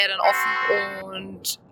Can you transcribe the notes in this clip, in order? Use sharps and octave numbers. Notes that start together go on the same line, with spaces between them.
C4 F#4 A4 C6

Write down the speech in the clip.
ja dann offen und